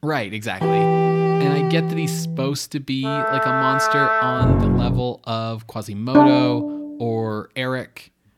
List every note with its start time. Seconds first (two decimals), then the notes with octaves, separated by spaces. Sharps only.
0.61 E3 G4 B4 G5
3.06 A3
4.37 F#1 B2
6.15 D4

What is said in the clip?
Right, exactly. And I get that he's supposed to be like a monster on the level of Quasimodo or Eric.